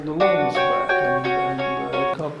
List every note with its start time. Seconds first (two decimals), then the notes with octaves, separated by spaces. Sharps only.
0.20 D4 F#4 B4
0.55 F#4 C#5 G5
0.89 F#4 C#5 G5
1.24 C#4 F#4 C#5
1.58 C#4 F#4 C#5
1.93 C#4 F#4 A#4 C#5